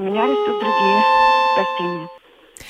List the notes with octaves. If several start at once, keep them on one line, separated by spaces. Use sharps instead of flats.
G#4
C5 A5